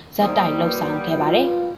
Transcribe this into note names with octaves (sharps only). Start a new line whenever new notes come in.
D#3 G3 A#3 C5 D#6
F#3 B4
F4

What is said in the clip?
ဇက်တိုက်လှုပ်ဆောင်ခဲ့ပါတယ်။